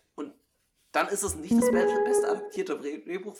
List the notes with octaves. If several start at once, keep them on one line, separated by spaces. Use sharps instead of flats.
A#3
B4
G#4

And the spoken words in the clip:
und dann ist es nicht das beste adaptierte Drehbuch.